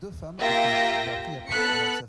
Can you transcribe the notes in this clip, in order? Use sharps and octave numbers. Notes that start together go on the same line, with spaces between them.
A#3 F4 G4 E5 G5 A#6
B3 A4 F#6 B6 C#7